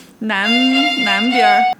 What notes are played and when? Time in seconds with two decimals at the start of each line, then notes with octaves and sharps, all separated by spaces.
0.44 F5
0.72 F5
1.30 F#5